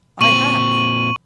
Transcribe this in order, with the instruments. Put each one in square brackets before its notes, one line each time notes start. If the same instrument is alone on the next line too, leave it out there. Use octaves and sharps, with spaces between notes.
[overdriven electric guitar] A#2 C4 [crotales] C#6 D#7 F#7